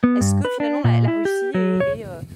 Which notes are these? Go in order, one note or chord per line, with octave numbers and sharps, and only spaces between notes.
B3
G2
B4
D4
A#2
E4
G4
F#3
C#5